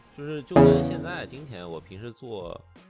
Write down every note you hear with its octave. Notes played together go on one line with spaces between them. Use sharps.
E2 C#3